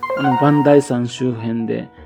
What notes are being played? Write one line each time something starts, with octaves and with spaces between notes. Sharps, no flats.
C6
C5
F6
F#5
A#5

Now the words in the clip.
あの、バンダイ山周辺で、